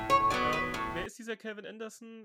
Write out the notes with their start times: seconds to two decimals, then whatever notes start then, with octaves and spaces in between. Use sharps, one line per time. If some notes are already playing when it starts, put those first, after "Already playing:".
Already playing: A2
0.10 C#5
0.30 F#3 B3 D5
0.53 B4
0.74 A2